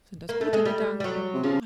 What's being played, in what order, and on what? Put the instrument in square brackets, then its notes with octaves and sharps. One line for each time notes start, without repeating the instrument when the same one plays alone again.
[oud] A#3
A3
G#3
G3
G3
F#3
[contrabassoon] C3
[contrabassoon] C#3 [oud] F3